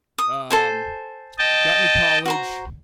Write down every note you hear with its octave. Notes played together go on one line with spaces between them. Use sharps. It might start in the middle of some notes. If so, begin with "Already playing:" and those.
D#6
A4 C5 G#5
D#5 G5 A5
F#4 C5 A#5